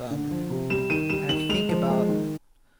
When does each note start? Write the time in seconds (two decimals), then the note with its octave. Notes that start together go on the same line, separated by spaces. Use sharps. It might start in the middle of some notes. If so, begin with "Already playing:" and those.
0.10 D3
0.31 F3
0.50 C3
0.70 G3 E7
0.90 D#3 D#7
1.10 G3 E7
1.29 D#3 F#7
1.49 G#3 F7
1.69 F3
1.90 G#3
2.09 D#3